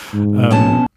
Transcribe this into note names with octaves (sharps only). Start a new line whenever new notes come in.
G#2
A#1 B2 C#4 A5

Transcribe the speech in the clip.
Ähm,